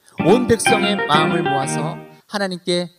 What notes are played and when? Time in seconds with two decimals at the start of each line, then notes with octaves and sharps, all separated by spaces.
0.20 G3 D4 F4
0.66 G3 C4 F4 G5
0.83 F5
0.99 A#4
1.14 G3 C4 F4 G4
1.31 F4
1.46 G4
1.62 D#3 A#3 D#4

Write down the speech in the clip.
온 백성의 마음을 모아서 하나님께